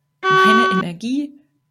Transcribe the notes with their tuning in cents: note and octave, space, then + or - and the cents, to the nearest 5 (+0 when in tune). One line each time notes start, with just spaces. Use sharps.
F#4 +40